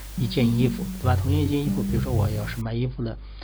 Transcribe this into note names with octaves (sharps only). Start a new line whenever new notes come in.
F#3
A#3
F#3
F#3
F#2
F#2
D4
G3
C2
G2
A1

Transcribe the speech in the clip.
一件衣服，对吧？同样一件衣服，比如说我要是卖衣服的